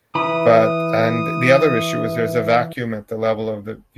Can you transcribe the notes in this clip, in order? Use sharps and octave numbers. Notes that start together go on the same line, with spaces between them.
E3 B5 D#6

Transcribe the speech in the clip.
But and the other issue is there's a vacuum at the level of the